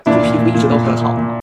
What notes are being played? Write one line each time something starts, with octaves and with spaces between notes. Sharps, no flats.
A#2 D4 E4
A#2
A#2
A#2
A#2
A#2
A#2
A#2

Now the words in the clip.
就是皮肤一直都很好吗？